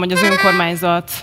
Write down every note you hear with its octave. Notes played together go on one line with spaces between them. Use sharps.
C5
E4
C#5
G4